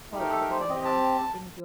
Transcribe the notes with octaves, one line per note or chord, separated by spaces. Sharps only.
A3 D#4 G4
A#4
A4
A#4
C5
D5
C4 D#5
G4
A5